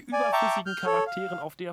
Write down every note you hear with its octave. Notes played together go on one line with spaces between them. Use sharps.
D5 G#5
E5 G5 A5 A#5 C#6 D6
F6 G6
A4 C#5
F5